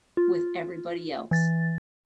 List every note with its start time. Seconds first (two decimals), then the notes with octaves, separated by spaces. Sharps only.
0.17 F4
1.31 E3 A6